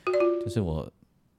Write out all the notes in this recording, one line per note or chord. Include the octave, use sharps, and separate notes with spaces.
F#4
D5
F4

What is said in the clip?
就是我